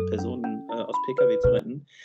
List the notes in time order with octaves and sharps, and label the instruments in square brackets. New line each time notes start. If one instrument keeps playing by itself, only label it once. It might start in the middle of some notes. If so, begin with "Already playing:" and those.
Already playing: [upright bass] F#2 [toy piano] A4
[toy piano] C#4
C#4
E4
B5
B4
[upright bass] B2 [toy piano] B4